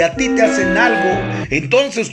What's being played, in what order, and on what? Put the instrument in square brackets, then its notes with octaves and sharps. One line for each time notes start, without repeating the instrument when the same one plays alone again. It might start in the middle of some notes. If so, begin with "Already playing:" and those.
[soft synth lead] C4 [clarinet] A#4
[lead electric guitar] E4 [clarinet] C#5
[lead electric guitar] B4 G5
[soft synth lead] G3
[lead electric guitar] G2 D#4 [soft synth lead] A#2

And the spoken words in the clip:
a ti te hacen algo, entonces